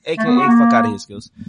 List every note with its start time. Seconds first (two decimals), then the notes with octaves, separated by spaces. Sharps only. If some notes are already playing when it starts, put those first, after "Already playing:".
0.18 A3
0.27 B3
0.36 F#4
0.46 A#3